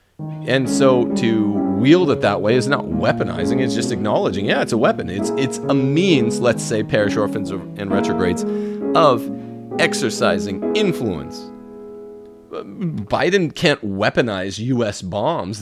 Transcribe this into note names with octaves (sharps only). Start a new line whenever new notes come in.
D#3
G#3 C#4 G#4
G3
C#4 E4 G4
C#3
G#3 D#4
A#2
G#3 C#4
B2
G#3 B3
A#2
A#3 E4 G#4
C#3
G#3 B3
D#3
G3 C#4 G4
E3
A#3 E4 G#4
G#3
C#4 G#4
A#2
G#3 B3 G4
G#3
B3 E4 G#4